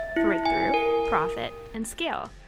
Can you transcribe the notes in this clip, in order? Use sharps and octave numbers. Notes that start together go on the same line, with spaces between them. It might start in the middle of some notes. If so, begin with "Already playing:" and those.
Already playing: E5
E4
G#5
A#4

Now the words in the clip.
breakthrough, profit, and scale